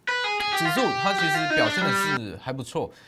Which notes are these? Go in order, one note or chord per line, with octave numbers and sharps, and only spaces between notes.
B4
G#4
G#4
G4
F4
G4
G4
F4
D#4
D4
G3